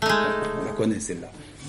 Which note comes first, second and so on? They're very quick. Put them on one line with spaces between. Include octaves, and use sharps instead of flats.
A3 D#4 G#3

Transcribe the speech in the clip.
Ouais, on la connaît celle-là.